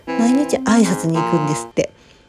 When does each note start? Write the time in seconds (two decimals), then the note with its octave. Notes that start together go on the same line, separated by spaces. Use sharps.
0.08 E3 C4
0.67 A#3
0.83 G#2
1.15 A#2 F3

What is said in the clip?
毎日挨拶に行くんですって。